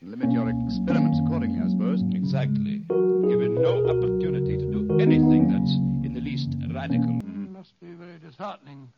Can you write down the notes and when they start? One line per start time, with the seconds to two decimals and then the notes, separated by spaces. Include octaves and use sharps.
0.23 B2 A#3 C#4
0.46 C#2
0.68 F#3
0.90 D#3 A#3 C#4
1.12 F#2
1.34 G#3
1.57 F#3
1.79 F#3
2.01 G#2
2.24 C#3
2.45 G#3
2.68 E3
2.90 F#3 F#4 A#4
3.12 F#3
3.23 E4 G#4
3.34 A#2
3.57 B2 B4
3.66 A#4
3.75 C#2 G#4
3.85 F#4 A#4
4.01 F#3
4.23 C#3
4.45 E2
4.68 G#3
4.89 D#3 F#4 A#4
5.06 B3 D#4
5.12 E2
5.23 B3 D#4
5.34 F#3
5.40 A#3 C#4
5.57 C#3
5.78 C#2
6.01 E3
6.23 C#3
6.45 F#2
6.67 E3
6.89 B2 A#3 C#4